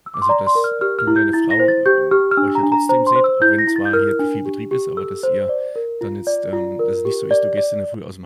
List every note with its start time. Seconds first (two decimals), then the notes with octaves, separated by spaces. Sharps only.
0.06 E6
0.14 D6
0.22 C6
0.29 D5 A#5
0.47 C6
0.55 A#4
0.64 F6
0.81 G4 F6
0.99 F6
1.07 E4
1.16 G6
1.33 E4 A6
1.51 A#6
1.60 C5
1.68 A6
1.86 G4 G6
2.11 G4 F6
2.31 F6
2.37 D4 E6
2.55 A#5
2.63 D4
2.72 A#5
2.89 C5 A#5
3.07 C6
3.16 C5
3.24 E6
3.41 E4 G6
3.58 A#6
3.67 E4
3.76 A6
3.85 G6
3.93 A#4 F6
4.19 D4
4.45 G4
4.71 G4
4.97 A4 E6
5.23 C5
5.49 D5
5.76 A#4
6.01 F4
6.27 D5
6.53 F4
6.79 A#4
7.05 G4
7.31 D5
7.57 D5